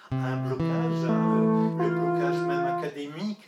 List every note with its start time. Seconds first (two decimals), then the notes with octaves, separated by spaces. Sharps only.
0.12 C3
0.60 E3
1.09 A3
1.79 F4